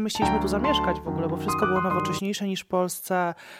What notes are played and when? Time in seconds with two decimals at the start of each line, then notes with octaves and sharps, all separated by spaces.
0.15 A5
0.22 D2 D3 F#3 G5 A#5
0.64 A5 C6
1.06 F#2 D#3 F#3
1.48 C6 D#6
1.62 D6 F#6
1.76 C6 D#6
1.90 G2 D#3 F#3 C6 D#6